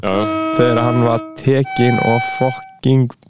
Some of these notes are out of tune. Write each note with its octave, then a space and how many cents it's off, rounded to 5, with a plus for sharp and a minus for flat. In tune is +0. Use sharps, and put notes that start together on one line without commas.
D#4 +45
G5 -40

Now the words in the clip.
Já, já, þegar hann var tekin og fucking